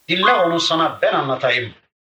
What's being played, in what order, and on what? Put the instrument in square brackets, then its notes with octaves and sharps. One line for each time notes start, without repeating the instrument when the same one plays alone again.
[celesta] C6 C#6 D#6 F#6 C7